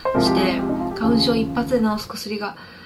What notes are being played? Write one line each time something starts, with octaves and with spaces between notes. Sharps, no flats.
C5
C2 C3 F3 G#3 A#4
G4
G#4
G4
D#4
F4
G4
D#2 C#3 F3 G#4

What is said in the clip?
して、花粉症一発で治す薬が